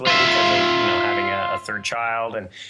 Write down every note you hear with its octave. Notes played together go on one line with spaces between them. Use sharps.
F4 E5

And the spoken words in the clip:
lately because of you know having a, a, third child, and